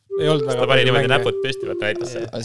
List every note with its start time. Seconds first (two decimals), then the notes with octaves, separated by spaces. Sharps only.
0.10 G4
0.28 A4
0.38 A4
0.49 A#4
0.61 A4
0.72 A4
0.83 G4
1.62 F4